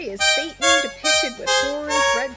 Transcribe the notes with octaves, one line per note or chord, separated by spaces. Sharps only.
D#5 G5
C#5 F5
D#5 G5
G#4 C5
A#4 C#5